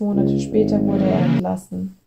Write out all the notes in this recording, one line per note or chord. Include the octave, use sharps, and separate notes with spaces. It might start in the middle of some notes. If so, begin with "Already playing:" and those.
C#2
G#1
C#3 E3 A#3